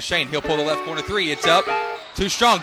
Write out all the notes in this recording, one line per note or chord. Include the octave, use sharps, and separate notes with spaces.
F#3
D4 A4
F#4
B3 G4 A4 F5
G#4 A#4 F5 G#5 A5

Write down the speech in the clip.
Shane. He'll pull the left corner three. It's up. Too strong.